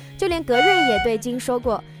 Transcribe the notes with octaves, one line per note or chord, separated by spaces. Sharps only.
F#5